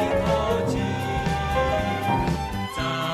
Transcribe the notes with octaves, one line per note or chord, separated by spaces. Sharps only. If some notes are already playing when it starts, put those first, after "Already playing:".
Already playing: A#1 G#2 C#5 D#5 G#5
C#5
C#5
A#4
F1 F2 C3
C5
D#5
C2 C3 F3 A#5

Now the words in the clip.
靠近，在